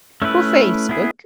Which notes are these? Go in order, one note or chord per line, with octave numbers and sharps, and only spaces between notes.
A3 C#4 E4 B4
B3 E4 G#4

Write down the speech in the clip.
På Facebook.